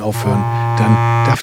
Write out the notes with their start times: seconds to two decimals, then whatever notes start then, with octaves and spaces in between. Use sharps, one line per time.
0.14 A#2
0.23 C3
0.34 A#2